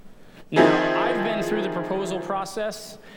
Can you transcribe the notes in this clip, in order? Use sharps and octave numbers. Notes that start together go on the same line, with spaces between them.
D#3 F3 C4 D#4 E4 G#4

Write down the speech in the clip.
Now, I've been through the proposal process,